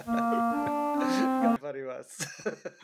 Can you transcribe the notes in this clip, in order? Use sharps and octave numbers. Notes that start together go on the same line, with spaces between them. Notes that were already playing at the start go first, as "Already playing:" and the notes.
A#3
D4
C4
A#3